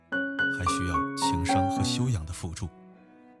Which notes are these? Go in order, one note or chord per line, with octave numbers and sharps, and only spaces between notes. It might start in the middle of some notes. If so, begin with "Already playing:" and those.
C#4 F#6
C#3 F#6
C#3 D6
C#3 C#6
C#3 A#5
C#4 G5
B2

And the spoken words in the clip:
还需要情商和修养的辅助。